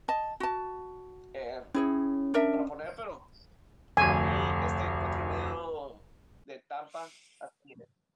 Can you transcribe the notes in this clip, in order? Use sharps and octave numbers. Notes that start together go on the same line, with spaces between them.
D#5 A5
F#4 A5
C#4 E4 G#4 C#5
D4 A#4 E5
F1 D2 G#5